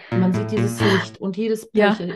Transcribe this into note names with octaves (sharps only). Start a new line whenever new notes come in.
A#2
A2
A#2
A2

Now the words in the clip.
Man sieht dieses Licht und jedes Pärchen ja.